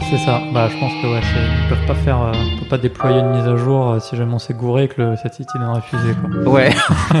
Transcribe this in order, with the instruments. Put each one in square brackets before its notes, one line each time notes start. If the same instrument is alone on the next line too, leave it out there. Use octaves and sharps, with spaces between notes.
[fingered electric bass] D#3 [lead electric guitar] C5 G5
[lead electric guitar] B3 G#5
[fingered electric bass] D#2 G#2 G#3 [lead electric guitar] D#3
[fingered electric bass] E2 A3 [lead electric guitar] F4
[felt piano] G4 C#5 E5 G5 D6
[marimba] F5
F#5 D#6 F#6
F2 A#2 E3 F#3
F#3 D#4
D4 F4 G4 A#4 C#5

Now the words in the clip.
C'est ça. Bah, je pense que ouais, c'est ils peuvent pas faire, euh, on peut pas déployer une mise à jour euh, si jamais on s'est gouré et que le satellite il est fusée quoi. Ouais.